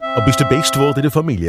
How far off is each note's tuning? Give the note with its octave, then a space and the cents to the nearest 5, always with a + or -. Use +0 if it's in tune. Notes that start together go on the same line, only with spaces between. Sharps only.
C4 +25 E5 +0